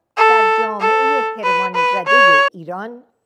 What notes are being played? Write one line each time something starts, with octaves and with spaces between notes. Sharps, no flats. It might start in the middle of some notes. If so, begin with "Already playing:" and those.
A4
A4
B4
B4
C#5